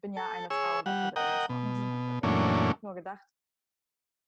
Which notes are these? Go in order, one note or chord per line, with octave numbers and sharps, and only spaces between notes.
A4
G#4 C#5 E6
G3 F#5
A#4 D#5 F#5 G5
B2
F#2 A#2 E3 A3 C#4 D4